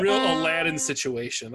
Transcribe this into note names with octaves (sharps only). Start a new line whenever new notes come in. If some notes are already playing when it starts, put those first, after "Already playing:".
C4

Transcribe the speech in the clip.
real Aladdin situation.